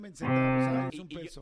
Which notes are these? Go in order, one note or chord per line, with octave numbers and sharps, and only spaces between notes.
C3